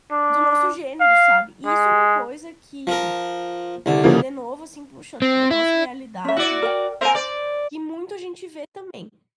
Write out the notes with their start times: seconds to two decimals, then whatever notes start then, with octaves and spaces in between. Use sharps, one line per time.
0.12 D4
1.00 F5
1.66 G#3
2.87 F3 A#4
3.86 C2 D3
4.04 C#3 F3 A#3
5.22 C4
5.51 E4
6.25 C#4 E5
6.37 E4 F#4 D5
6.62 A#4 G5
7.01 C4 A#4 C5 E5 G#5
7.15 C5 D5